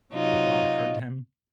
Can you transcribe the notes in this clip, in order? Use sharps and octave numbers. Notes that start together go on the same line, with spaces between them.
C3 F#3 D#4 F4